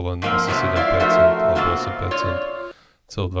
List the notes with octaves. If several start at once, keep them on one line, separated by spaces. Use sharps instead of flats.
G#2 F3 A#3 C4
A2 C3 D#3 F#3 B3 C4
E4 F4 C5 D5
F3 A3 F4 F#4 A#4 E5
B2 A#3 C4 F4 F#4
F4 C#5 D5